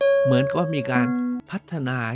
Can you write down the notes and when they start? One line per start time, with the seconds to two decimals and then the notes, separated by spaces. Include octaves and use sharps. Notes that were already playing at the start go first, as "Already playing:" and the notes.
0.01 C#5
0.95 B3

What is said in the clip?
เหมือนก็มีการพัฒนา